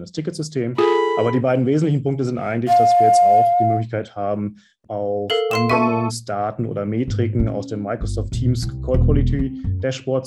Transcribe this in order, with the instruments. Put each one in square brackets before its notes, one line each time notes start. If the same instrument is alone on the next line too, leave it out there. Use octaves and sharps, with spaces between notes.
[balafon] F4 [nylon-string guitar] G#4 [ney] A4 [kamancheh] B5
[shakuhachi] F5
[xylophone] A4 A#4 F5
F5 C6 E7
[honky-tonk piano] A4 C#6 D#7 [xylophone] E5
[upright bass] G#2
C#4
G1
D#1
C2
E1
C4
F#2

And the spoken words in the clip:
das Ticketsystem. Aber die beiden wesentlichen Punkte sind eigentlich, dass wir jetzt auch die Möglichkeit haben, auf Anwendungsdaten oder Metriken aus dem Microsoft Teams Call Quality Dashboard